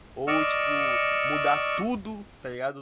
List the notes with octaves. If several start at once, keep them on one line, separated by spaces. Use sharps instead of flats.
D5 D#5 C#6 E6 F6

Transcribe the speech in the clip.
ou, tipo, mudar tudo, tá ligado?